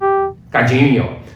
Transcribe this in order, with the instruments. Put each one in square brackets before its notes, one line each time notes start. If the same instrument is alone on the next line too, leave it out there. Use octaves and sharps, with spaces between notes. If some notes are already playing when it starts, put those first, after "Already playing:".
Already playing: [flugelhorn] G4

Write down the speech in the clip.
感情运有，